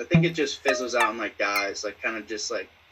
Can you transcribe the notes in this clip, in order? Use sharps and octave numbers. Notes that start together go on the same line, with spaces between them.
E3
D#5
A5
C7